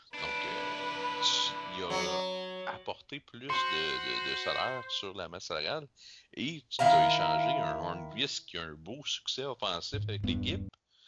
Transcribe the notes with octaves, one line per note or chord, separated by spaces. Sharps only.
D4 E4 B4
F#3
F#4 C5 C6
D#3 E4 F5 A#5
G#2
E1 G2 B3